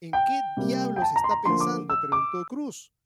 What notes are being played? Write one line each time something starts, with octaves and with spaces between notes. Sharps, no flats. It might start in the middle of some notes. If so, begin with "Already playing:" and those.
G5
C3 G3 A#3
G5
A5
A#5
C6
A#5
D3 F3 A#3 C6
D6
E6
D6